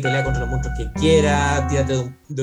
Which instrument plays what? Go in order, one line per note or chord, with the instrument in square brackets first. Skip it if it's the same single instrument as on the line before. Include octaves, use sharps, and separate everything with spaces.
[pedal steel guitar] F#5
[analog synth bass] A#1
[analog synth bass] E2 [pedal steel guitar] G3
[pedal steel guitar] C4 F#4